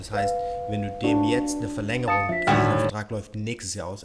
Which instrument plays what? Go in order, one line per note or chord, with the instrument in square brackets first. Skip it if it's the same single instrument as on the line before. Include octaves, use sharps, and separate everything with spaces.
[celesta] B4 F5
[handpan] D4 F#4
[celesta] F5 D#6 C#7 [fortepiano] A5
[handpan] F3 [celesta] E5 B6
[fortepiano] D2 [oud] A2 F#4 [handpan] D#3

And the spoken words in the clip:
Das heißt, wenn du dem jetzt eine Verlängerung, also sein Vertrag läuft nächstes Jahr aus,